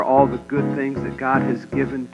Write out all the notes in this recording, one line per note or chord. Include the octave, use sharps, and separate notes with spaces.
C#2
C#3 G#3 B3 D#4
C#2
C#3 G#3 B3 D#4
C#2